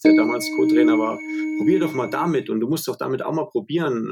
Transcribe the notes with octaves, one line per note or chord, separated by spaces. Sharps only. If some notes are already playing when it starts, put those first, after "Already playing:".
D#4 C#7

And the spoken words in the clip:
der damals Co-Trainer war, probier doch mal damit und du musst doch damit auch mal probieren.